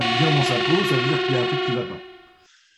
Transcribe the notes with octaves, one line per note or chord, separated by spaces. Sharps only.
F4 F#4